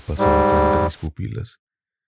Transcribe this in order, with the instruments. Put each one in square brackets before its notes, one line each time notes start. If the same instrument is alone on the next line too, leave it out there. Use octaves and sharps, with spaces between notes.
[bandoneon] G#2 G3